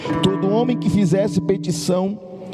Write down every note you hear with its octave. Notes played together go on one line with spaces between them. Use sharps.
D3 E3